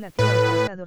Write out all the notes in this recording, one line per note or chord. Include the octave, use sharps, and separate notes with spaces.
A2 B4